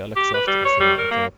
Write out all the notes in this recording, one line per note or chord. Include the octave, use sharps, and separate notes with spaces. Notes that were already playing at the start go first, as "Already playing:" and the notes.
G4
B4
G3
C#5
G3
A#4
A#3